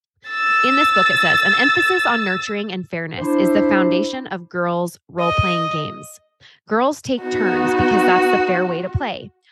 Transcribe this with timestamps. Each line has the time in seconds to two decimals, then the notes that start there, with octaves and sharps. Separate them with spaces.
0.29 E6 A6
3.18 D4 E4 C5
5.19 D#5
7.22 B3 D#4 F#4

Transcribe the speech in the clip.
in this book, it says an emphasis on nurturing and fairness is the foundation of girls' role playing games. Girls take turns because that's the fair way to play.